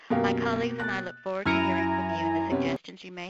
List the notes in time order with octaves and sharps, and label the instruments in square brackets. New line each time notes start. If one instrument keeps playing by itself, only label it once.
[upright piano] F#2 F5 [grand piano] B2 A#3 G4
[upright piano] F#6 A6
[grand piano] F#2 [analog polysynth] E4 G#5 A#5 [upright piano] F6 C#7 D7
[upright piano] C3 B3 C#4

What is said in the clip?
My colleagues and I look forward to hearing from you and the suggestions you may